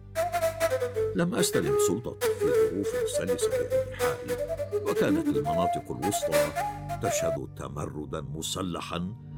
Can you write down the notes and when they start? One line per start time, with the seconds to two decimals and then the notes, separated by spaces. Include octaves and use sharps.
0.16 E5
0.23 F5
0.33 F5
0.42 E5
0.61 E5
0.71 C5
0.81 B4
0.95 A4
1.39 G#4
1.53 A4
1.63 F4
1.68 G#4
2.22 B4
2.26 A4
2.40 G#4
2.48 B4
2.55 A4
2.84 A4
2.92 B4
3.01 A4
3.13 D5
3.28 B4
3.41 A4
3.51 C5
3.56 B4
3.71 C5
4.00 B4
4.28 B4
4.39 D5
4.48 E5
4.58 D5
4.72 G#4
4.87 G#4
4.96 A4
5.08 D4
5.16 E4
5.25 D4
5.34 A4
5.45 F5
5.54 E5
5.62 F5
6.03 G#5
6.12 F5
6.22 D5
6.32 D5
6.56 F5
6.61 G#5
6.89 F5
7.04 F5
7.11 D5
7.19 E5